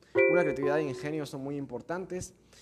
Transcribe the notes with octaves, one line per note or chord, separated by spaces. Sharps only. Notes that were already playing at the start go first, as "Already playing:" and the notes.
F4 G4 C5 B6 D7
F#4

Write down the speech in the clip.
una creatividad e ingenio son muy importantes